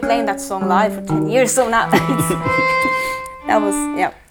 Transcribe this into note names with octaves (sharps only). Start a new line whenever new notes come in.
C#4
G3
D#3
E3
C5
D4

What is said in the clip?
playing that song live for 10 years. So now it's, that was, yeah.